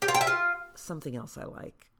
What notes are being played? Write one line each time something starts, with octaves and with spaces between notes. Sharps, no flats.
G4
F4
G5
E5
F4